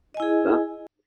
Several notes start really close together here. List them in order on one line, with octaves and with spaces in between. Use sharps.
D#5 G#5 E4 G#4